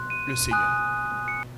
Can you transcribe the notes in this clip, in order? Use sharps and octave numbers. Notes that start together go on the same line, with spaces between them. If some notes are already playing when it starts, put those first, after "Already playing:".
Already playing: C6 F#6
D#7
G#5 D#6 F#6
C#7